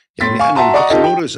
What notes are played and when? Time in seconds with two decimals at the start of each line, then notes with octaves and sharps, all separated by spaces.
0.21 A2 C6 A6 B6
0.39 F5 G#5 C#6
0.55 F#4 E5 A5 A#5 C6
0.74 D5 D#5 F#5 A#5 C#6 D#6
0.90 D#4 F4 G4 A4 D#5
1.04 G5